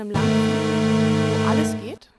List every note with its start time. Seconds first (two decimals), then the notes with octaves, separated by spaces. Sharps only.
0.14 G#2 D#3 A3